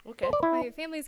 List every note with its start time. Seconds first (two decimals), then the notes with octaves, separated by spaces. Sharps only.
0.23 C5
0.33 D5
0.43 E4